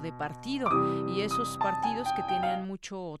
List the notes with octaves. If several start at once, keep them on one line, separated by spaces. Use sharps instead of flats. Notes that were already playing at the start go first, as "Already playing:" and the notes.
Already playing: B2
D6
C3 E3 G3 D#6
D#6
A5
G#5
G5
G5
F5